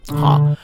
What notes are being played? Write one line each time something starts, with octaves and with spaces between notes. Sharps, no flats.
D3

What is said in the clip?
好，